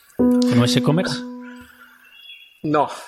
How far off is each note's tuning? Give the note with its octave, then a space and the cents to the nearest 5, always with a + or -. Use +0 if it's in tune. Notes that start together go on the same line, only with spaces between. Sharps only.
B3 +0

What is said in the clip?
¿Con ese commerce No,